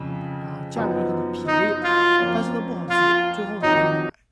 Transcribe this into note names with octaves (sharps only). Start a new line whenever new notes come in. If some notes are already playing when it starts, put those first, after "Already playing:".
Already playing: F2 C#3
F#2 F3 B3 D#4
D#4
F4
F2 F3 A#3 C#4
F4
F2 D#3 F#3 A#3 D#4